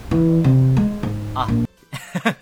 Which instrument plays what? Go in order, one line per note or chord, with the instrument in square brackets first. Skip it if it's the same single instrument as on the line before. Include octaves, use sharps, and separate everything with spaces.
[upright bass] E3
C3
G#3
G#2
A#1